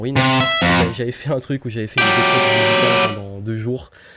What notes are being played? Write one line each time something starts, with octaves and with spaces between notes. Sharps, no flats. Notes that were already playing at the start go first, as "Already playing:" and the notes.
C3
E5
F2
F#3 G4